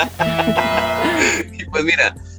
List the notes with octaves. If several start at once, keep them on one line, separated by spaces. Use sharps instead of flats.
E3 E5
A#2 B4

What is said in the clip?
y pues mira,